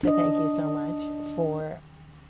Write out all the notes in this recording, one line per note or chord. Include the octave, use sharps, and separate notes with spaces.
D4 D#5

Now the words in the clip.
to thank you so much for